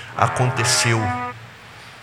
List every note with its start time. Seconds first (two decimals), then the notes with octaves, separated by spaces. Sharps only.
0.14 E2
0.53 D#2
0.96 B3